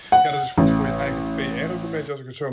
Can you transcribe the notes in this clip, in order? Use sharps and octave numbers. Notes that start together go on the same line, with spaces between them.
F#5
A1